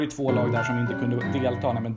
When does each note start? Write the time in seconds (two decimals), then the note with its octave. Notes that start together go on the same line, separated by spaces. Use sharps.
0.28 A2 D3 F#3 A#4 C7
0.55 E5 A5 F6 F#6
0.86 G3 C#4
1.21 G2 E3 G3 A#6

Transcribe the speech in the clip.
det två lag där som inte kunde delta, nämligen